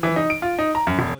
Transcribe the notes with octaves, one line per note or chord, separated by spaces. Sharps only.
E3
D#4
D7
F4
D#4
A#5
F#2
E1